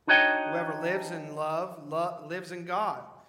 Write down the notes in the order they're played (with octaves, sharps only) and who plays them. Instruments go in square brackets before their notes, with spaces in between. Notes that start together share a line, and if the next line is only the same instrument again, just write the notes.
[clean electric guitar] D4 D#4 F#4 C#5 D#5 G5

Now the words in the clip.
Whoever lives in love lo- lives in God,